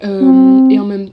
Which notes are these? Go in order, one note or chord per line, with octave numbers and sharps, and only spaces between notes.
C4